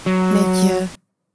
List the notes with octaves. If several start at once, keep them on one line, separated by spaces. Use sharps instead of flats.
F#3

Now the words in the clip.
met je